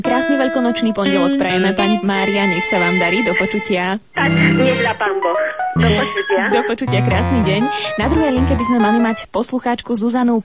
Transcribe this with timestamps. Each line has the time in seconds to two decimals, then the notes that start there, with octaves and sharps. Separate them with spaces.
0.05 E4
1.06 C#4
1.50 F#3
1.79 F4
2.15 A4 C7
4.12 G2 E3 F6 C7
4.54 A#4 C5
5.06 G4
5.22 B5
5.34 D#5
5.59 F#5
5.76 E2
5.90 G#3
6.01 C#6
6.17 G#6
6.30 A5
6.51 G#4
6.87 B2
7.10 F2
7.43 D#3
7.61 G#4
7.84 D#5
8.02 D2
8.17 A4
8.37 E2
8.59 C6
8.80 G#4
8.99 E5